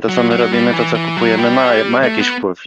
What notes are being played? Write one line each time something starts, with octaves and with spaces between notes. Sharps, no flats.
F#3
F#3
G3
E3
E3
F#3
G3
A3
B3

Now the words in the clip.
To, co my robimy, to, co kupujemy, ma, ma jakiś wpływ.